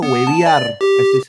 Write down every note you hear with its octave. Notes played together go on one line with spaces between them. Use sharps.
B3
A5
D5
G4